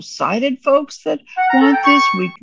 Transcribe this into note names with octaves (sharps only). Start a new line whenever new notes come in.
F#5
A#5
A4
G5
C#6